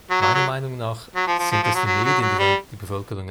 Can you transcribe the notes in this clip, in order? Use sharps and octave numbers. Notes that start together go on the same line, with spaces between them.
F#3
F#3
F#3
F#3
F3
F3
F3
F3
F#3
F#3
F#3
F#3
G3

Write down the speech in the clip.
Meiner Meinung nach sind es die Medien, die dann die Bevölkerung